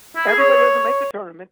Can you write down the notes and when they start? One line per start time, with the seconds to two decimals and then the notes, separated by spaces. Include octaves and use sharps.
0.16 E4
0.27 G#4
0.39 C#5